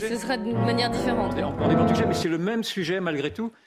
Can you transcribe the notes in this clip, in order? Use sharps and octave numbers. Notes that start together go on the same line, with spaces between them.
F#3
A#2 F#3 G3 A#3 C#4
G1 E3 G3 C#4
F2 G#2 D#3 E3 A3 A#3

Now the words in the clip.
Oui, ce serait de manière différente. On, déborde du sujet, mais c'est le même sujet malgré tout.